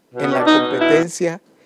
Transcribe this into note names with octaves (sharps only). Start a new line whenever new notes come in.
B2
B3
C#4
D4
D#4
E4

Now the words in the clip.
en la competencia,